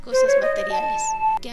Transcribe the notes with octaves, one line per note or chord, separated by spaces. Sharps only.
C5
C#5
D#5
D#5
A5